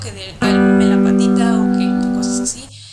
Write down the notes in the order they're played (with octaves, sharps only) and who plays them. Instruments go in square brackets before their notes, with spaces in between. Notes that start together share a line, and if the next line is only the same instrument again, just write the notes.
[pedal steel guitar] G3 B3